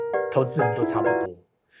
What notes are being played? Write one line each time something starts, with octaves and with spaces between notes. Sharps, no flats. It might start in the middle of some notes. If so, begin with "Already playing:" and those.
Already playing: A#4
G4 B4 D5 F#5
G#4 B4 D5 F#5 A#5
E4
F4
F#4 B4 D5 F#5 A#5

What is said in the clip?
投资人都差不多。